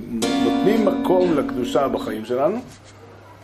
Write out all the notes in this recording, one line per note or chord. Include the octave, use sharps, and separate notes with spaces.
A#3 B3 C#4 F4 D5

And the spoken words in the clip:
נותנים מקום לקדושה בחיים שלנו,